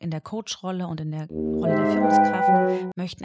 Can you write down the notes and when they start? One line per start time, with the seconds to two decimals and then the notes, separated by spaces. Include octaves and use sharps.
1.31 D#2
1.64 G#2 G4 C5 E5
2.00 B4 G5
2.47 F#3